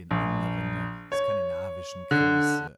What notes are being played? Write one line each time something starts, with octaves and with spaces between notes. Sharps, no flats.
A#1
C#5
D3